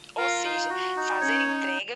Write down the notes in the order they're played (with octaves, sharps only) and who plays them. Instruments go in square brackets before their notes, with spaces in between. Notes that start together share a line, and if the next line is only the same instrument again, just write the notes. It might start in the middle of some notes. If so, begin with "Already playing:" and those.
[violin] F4 [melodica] A#4
[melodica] D#4
F#4
D#4
[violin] C#4 [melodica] C#5
[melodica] D#4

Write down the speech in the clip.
ou seja, fazer entrega